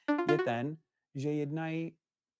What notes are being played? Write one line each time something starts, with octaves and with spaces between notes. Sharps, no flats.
D4
F4
F4
F#4